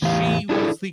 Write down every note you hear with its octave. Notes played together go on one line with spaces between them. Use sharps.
E2 A2 E3 G4 F5
D4 E4 G#4 A4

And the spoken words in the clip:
she was the